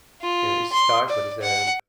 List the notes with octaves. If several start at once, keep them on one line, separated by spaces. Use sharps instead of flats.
F4
C6
D5
F#5